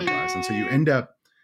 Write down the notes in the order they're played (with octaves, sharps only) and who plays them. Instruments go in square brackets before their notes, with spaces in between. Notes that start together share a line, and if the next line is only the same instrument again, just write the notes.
[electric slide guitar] F#4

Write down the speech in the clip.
enterprise. Mm. And so you end up